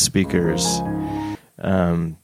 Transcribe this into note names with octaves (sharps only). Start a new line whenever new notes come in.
C#2
F3 A#4
C#2 G#5
G#2 G#5
G#2
A#5